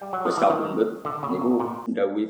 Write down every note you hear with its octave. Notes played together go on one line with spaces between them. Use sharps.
G3
F#3
F3
E3
D#3
D3
C#3
C3
A#2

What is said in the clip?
Wis kabundut niku ndawuhi